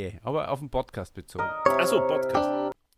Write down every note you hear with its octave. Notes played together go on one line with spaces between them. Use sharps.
A#4 D#5
C3 E4 C#5
D4 G4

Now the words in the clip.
Aber auf den Podcast bezogen. Also Podcast.